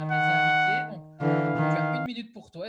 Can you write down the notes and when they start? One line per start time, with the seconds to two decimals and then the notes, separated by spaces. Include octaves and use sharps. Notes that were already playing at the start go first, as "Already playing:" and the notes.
Already playing: D#3
0.12 F#5
1.21 D3 E3 F5
1.58 D#3